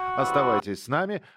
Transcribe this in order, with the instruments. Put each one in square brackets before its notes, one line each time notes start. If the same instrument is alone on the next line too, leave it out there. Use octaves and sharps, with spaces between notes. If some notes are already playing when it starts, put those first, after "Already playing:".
Already playing: [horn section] F#4
C#3 E3 G3 C4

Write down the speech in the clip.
Оставайтесь с нами.